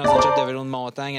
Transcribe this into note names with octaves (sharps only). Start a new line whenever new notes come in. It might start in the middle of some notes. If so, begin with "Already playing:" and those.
C5 D5 A5 A#5 D6